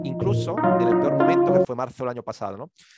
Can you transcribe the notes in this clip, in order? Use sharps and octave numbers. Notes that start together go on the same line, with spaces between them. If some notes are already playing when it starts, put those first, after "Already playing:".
Already playing: F3 D#4
A#2
D#4
F#3 F4
D#4
C#3
F4
F#3